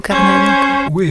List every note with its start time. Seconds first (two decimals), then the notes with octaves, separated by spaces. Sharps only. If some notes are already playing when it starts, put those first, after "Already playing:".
0.10 C#4 C5